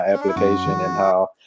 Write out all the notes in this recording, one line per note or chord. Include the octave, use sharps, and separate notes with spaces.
C#4
D4
E4
F#2 F#4
E3 G#3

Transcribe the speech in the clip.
application and how